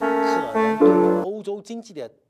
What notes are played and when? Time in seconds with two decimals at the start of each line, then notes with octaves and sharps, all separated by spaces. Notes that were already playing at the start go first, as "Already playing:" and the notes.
0.01 A3 A#3 C#4
0.55 A3
0.80 G2 F#3 D4 F4 A4